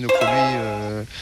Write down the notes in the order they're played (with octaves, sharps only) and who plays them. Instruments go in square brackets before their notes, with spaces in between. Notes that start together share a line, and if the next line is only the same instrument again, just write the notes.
[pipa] C5
F5
E5
G#4